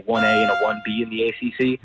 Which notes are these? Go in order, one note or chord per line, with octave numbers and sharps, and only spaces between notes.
F5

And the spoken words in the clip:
one A and a one B in the ACC.